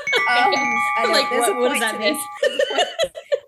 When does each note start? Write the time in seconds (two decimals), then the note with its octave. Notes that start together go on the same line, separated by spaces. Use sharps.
0.07 C#7
0.18 D6 B6
0.38 G#5
0.56 G#5 C#7
0.65 D7
0.71 D6 C#7
0.95 D6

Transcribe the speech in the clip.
um I know Like, there's what- a what does point that mean? this. There's a point.